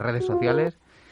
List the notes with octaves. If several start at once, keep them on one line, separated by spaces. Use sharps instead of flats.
F#4
F4
A#4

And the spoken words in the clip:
redes sociales